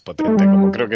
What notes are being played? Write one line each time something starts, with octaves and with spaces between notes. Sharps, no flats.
D#4
A3
G3